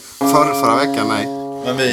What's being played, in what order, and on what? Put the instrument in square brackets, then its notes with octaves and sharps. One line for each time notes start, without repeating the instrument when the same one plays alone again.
[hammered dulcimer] C#3 D6